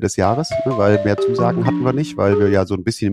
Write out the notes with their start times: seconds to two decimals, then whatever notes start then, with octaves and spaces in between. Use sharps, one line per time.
0.24 F5
0.52 E5
0.71 C6
0.94 D5
1.18 G4
1.39 F3
1.65 D4
2.32 G#4